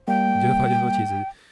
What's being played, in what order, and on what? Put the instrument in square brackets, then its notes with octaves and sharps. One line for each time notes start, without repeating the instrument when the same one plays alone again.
[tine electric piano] G3 A#3 [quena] G5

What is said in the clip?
你就会发现说，其实